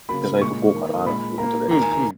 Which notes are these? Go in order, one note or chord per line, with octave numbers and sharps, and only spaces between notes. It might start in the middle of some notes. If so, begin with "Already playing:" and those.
C#3 F#3 A#3 B5
A#2 G#3 C#6
D#3 A#3
A#2 G#3 B5
A#2 A#3 A#5
D#3 A#3 A#5
G#5
A#5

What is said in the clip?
ただいとこうかな、なんていうことで。うんうん。